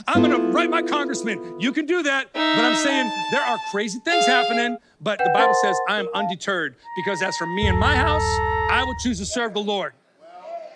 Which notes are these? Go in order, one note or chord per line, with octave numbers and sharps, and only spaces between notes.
B3 E4 F4 A4
D#4 E5
A5
G#4 F5
B4 F#5 G5 G6 E7
A#4 C5 F#5 A5 C6 A6
A#4
F5 A5
A#5
D1 F#2 A4